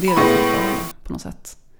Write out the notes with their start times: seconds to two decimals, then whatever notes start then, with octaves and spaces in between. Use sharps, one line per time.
0.08 B5
0.16 A2 G#3 B3 E4 C#6